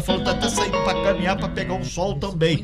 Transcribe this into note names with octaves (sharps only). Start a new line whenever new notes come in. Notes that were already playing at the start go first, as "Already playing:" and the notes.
G#2 B3
B3
G#2
A#3 C#4
G#2
G#4 B4
G#2 A#4 C#5
E3
G#2
E2
B2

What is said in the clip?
falou, está até saindo para caminhar para pegar um sol Isso, também.